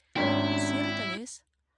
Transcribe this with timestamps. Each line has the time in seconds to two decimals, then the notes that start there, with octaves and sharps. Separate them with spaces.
0.16 G#1 C#4 D4 E4 F4 C#5 E5 G5